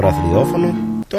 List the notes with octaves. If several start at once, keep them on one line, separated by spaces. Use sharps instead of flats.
D3 G#5 A#5
F3 A#3 D4
A2